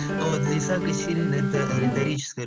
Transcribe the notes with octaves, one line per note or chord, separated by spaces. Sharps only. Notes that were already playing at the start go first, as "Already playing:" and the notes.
Already playing: D3
G3
B4
G3
D3 A4
D3
G3
G3
G3
G3
G3 G4
A2 C4
B3
G3 C4